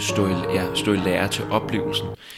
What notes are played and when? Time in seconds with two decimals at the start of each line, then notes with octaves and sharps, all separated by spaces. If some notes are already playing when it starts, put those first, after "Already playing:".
Already playing: G#2
0.09 F3 C#5
0.31 C#2
0.42 A#4
0.53 C#3
0.75 D#3
0.97 A#1
1.19 G#2
1.41 D#3 G#4
1.63 G#1
1.74 A#4
1.85 G#2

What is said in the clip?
Stå i, ja, stå i lære til oplevelsen.